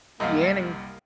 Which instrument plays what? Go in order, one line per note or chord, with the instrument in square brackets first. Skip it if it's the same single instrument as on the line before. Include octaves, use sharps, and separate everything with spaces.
[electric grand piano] C2 G3 [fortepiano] F#2 [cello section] A#3 [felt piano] D#5 F5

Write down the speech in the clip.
tienen